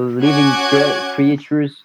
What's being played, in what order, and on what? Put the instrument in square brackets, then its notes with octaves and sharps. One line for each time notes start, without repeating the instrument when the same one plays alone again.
[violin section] C#4 F#4 G#5 D6 F#6 G#6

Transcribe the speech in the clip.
living crea- creatures